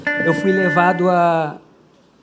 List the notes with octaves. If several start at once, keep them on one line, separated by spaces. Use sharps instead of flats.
D4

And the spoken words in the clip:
eu fui levado a